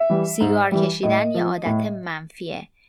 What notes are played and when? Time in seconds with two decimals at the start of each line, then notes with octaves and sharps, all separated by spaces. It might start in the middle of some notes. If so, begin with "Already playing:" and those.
Already playing: E5
0.10 E3 G3
0.40 G#2
0.72 E3 G3
1.03 A2 D#5
1.35 F3
1.65 A2